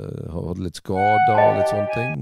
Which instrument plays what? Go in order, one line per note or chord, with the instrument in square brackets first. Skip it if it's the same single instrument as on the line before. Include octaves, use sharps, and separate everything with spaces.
[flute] F#5
[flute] G4 [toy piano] D#5 A5
[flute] G#5